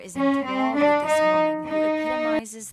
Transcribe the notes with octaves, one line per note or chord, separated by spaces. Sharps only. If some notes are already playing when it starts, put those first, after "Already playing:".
C#4
C4
D4
D#4
D#4